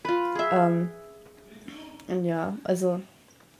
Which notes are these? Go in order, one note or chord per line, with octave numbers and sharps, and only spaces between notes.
F4 B4
G#4 E5